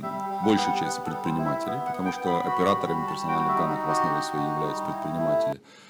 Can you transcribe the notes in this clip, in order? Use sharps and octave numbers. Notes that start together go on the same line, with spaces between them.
G3 E5
G3
F#5
B3
F#5
B3 B4
A4
G3
C5
E4
E5
B3
F#5
B3
G5
B3
B5
F#4 B5
G3
B5
G3
A5
F#4 G5
E5
D#4
F#4
F#4
G4
F#4
D#4
G3
E4
A3